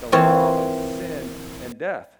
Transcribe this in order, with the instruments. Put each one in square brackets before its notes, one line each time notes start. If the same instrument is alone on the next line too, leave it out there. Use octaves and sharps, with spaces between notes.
[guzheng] E3 A#3 C4 F4 C5 C#5